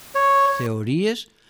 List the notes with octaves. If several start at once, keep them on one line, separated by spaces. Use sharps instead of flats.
C#5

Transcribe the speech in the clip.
θεωρίες